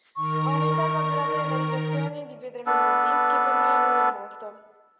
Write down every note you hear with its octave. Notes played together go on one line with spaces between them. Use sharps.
D#3 A#4 C#6
B3 D4 A4 B4